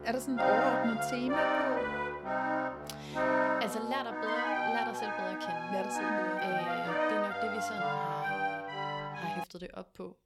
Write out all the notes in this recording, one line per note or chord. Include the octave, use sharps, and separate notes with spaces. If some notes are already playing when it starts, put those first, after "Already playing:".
Already playing: D2
C3 G3 C4 D#4 F5
D2 F5
C3 G3 C4 D#4 D5
D2 B4
C3 G3 C4 D#4
D2
C3 G3 C4 D#4
B2
B3 D#4
C6
B5
G#5
B2 G5
B3 D#4 G#5
B2 G#5
B3 D#4
B2 G5
D#5
F5
B3 D#4 D5
D#5
G2 F5
D3 G3
G2 G5
D3 G3 B5
G2 G#5